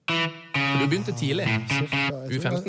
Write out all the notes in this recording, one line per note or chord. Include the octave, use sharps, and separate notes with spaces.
E3
C#3
A2
C#3
C#3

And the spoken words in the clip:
For du begynte tidlig. Ah, cirka, jeg, tror jeg, U15?